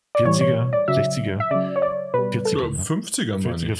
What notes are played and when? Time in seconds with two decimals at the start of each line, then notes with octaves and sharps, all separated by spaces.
0.15 D5
0.25 A2 E3 G3 C#5
0.41 C#5
0.73 D5
0.88 C#3 F#3 E5
1.40 E5
1.51 C#3 F#3 D5
1.76 C#5
1.82 D5
2.14 B2 G3 B4
2.45 A4